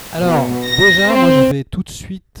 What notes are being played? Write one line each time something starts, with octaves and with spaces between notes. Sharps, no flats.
B2
A#6
C4